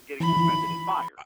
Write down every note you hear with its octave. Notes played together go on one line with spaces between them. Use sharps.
E3 B5
E3